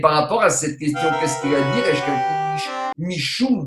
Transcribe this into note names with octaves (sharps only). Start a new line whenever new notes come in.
B3 F5 G5
A#4 E5
C#4 F#4 B4
G4
C4 D4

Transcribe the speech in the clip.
par rapport à cette question, qu'est-ce qu'il a dit, Resh Lakish Mishum